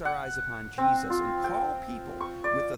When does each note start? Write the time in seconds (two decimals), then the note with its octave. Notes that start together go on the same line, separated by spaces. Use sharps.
0.05 F#5
0.78 C4
1.10 F4
1.44 G5
2.21 C#6
2.44 D5